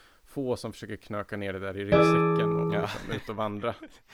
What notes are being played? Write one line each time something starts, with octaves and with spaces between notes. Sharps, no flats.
E3 G#4 A4 D5